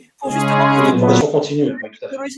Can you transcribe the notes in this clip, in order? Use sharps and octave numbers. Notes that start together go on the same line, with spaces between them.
C#3 G#3 C#4 G#4
A#2 F#3 B3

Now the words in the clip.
pour justement rester. il y a une formation continue.